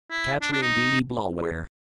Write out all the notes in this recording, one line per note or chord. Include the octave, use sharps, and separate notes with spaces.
E4
D4
D4
D#4